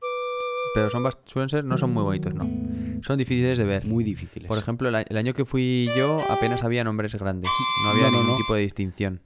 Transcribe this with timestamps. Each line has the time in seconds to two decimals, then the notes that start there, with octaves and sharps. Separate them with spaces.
0.02 B4 D6
1.71 D#3 F#3
2.40 D#2 G#2 A3 B3
3.27 F1
5.86 D5
6.19 G4
7.45 C6 D6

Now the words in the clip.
Pero son suelen ser, no son muy bonitos, no. Son difíciles de ver. Muy difíciles. Por ejemplo, el, año que fui yo apenas había nombres grandes. No había No, no, ningún no. tipo de distinción.